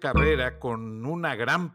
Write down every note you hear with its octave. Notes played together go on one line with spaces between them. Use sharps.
C#2 D#3 A#4 C#6 D7